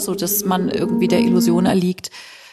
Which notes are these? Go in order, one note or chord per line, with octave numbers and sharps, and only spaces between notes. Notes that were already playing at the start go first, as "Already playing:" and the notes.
Already playing: G3 G#3
G3
G#3
G3
G#3
G#3
A#3
A#3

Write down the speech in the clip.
so dass man irgendwie der Illusion erliegt.